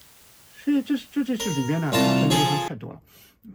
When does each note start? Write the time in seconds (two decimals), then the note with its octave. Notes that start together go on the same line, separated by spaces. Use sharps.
1.40 A#4
1.92 C2 F4 A5 A#5
2.30 F3 G#4 A4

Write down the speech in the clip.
所以这是这就是里面呢花钱的地方太多了，